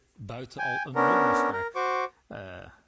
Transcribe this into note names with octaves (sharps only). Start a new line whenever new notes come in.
G5 G#5
B3 C#4 D4 A#4
A#4
F#4 C5 C#6 D6